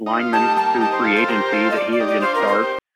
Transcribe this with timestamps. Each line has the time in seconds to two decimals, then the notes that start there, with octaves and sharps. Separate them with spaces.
0.06 D#4
0.20 F4
0.33 D#4 G4 A5
0.46 A3
0.57 G3 A#3 A5
0.80 D#4 G4 A5
0.92 C5
1.05 F4 A4
1.16 C5
1.28 G4 A#4 C5
1.53 F4 A4
1.71 D#5
1.76 D5
1.92 D5
2.00 D#4 G4
2.08 D5
2.21 D4 F4 C5
2.35 C4 D#4 A#4
2.48 C5
2.63 G4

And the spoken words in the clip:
lineman through free agency that he is going to start